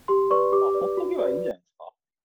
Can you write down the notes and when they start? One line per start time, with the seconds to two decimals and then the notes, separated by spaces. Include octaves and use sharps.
0.08 G4 C6
0.30 B4 D5 C#6
0.52 G4 D6
0.74 B4 D5
0.97 F#4
1.19 B4 D5